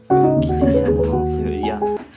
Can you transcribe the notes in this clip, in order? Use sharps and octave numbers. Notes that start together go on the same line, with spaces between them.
C#3 F#4 F#5
D#4 D#5
D#2
F#4 F#5
C#3 C#4 C#5
B4
D#2 G#4
B4
D#2 F#4 F#5
G#3
G#3 G#5
G#4 G#5